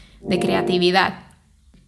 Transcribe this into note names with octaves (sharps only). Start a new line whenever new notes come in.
D3 G3 A#3 F4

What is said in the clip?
de creatividad.